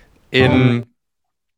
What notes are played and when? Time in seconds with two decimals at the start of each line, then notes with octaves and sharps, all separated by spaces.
0.40 A2
0.46 D3
0.52 C3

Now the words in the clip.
in,